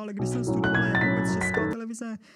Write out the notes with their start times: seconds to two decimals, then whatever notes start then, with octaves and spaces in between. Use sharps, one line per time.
0.19 B1
0.47 A2 F#3 C#4
0.64 F#6
0.74 B1 G#6
0.95 A6
1.01 A2 F#3 C#4 B6
1.28 F#2
1.41 B6
1.54 D#3 A3 A6